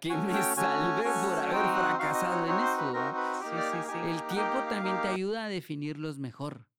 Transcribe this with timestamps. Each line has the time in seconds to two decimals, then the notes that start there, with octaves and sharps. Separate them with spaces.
0.10 A3 C#4 F#4 G#5
0.33 G5
0.57 A3 C#4 F#4 G#5
1.05 A3 C#4 F#4
1.52 C4 D#4 F#4 G5
1.75 F#5
1.99 C4 D#4 F#4 F5
2.14 D#5
2.31 C#5
2.46 C4 D#4 F#4 C#5
2.62 C5
2.78 B4
2.93 C4 D#4 F#4 A#4
3.17 B4
3.40 A#3 D#4 G4
3.57 D5
3.72 G#5
3.88 A#3 D#4 G4 G#5
4.29 F#5
4.35 A#3 D#4 G4 G5
4.51 G5
4.67 F5
4.83 A#3 D#4 G4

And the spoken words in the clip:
que me salvé por Sí. haber fracasado en eso. ¿ah?". Sí, sí, sí. El tiempo también te ayuda a definirlos mejor.